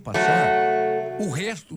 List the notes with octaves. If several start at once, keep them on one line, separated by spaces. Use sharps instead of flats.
F#3 A3